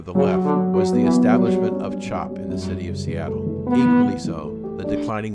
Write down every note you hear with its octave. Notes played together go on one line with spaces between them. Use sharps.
C#3 F#3
F#4
D3
F#3
F#3 F#4
B3
E3
B3
F#3 G3
G3
C#4
C#4
C#4
G3
F#2
F#2
C#3
E3
A3
E3
A3 B3
E3
E3
E3
A3
G4
D4